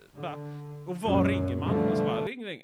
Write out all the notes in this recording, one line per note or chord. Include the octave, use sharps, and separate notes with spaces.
D3
C#2 F#2 A#2 F#3
B2 D3 E3 F3 G3 A3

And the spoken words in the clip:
bara. Och var ringer man? Och så bara ring, ring.